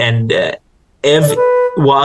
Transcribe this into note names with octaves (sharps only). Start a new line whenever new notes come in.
D5
A4
B4